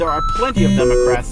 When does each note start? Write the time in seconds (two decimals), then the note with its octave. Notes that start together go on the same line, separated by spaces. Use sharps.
0.07 E6
0.56 B2 G3
0.79 F#4 B4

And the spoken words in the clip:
there are plenty of Democrats